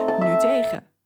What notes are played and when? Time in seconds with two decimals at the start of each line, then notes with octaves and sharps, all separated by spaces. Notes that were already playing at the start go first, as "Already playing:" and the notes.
Already playing: A3 C4 D#4
0.08 A5
0.21 E5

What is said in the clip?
nu tegen?